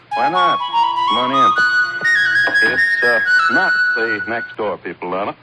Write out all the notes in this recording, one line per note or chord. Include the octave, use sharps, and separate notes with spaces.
G#5
C#6
B5
A#5
B5
B5
C#6
D#6
F#6
A#6
G#6
F#6
G#6
G#6
A#6
G#6
F#6
E6
F#6